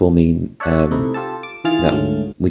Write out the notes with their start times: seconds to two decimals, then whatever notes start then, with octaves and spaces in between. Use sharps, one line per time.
0.60 A4 C#5 D5 E5 F#5
0.91 C3 A3 D#4 E4
1.14 F4 G4 A4 A5
1.43 D6
1.64 D#3 E3 F4 G#4 F6 A6
1.92 D2 G#2 F#3 A3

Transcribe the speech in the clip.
will mean um, that we